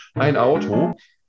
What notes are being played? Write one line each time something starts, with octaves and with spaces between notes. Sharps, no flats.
A#2 D3 D#4 A#4 E5
G4 A4 D#5
G#3 D4 F#4 A#4
F3 A#3 G#4 D#5 G#5 A5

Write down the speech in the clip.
ein Auto,